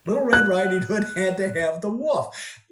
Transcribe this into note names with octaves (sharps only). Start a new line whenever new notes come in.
F#6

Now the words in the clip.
Little Red Riding Hood had to have the wolf.